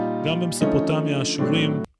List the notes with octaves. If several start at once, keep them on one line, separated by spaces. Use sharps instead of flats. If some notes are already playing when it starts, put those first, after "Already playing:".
Already playing: A#2 G3 D#4 F4
D3 F3 A3 C#4 D#4
A2 F#3 A3 C4 D4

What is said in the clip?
גם במסופוטמיה האשורים,